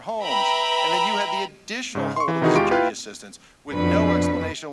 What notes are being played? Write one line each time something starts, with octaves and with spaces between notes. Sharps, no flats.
B4 E5 G5 A#5 B5
G#2 C#3
C6 C#6
E3
C3 D#3 E3 D#4 F#4 G#4
E2 G#3 F4 G4 C#6 D7
E4 F4 B4 F5 G5
F2 B2 D4 B4